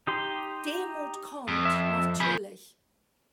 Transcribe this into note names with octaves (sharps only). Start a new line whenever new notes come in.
D#4 G4 C6
F2
E5
F3 G#4 B5